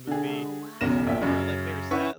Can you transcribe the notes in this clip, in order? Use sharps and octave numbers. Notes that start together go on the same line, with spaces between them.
D3 G#4
B1 E2 C#3 A#6 E7
A#1 E5 G5
F#2 C#3
C#4 E4 B4 E5 F#5 C#6